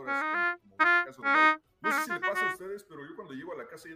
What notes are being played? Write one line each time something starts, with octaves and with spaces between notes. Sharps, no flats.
C#4
D#4
F4
D#4
F4
C#4
D#4
D#4
C#4
D#4
F4
F#4
F#4